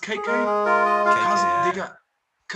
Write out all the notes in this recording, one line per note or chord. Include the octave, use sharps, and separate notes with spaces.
G#4
G#3 A#4
G#4
F4 A#4
D#5
F4 F5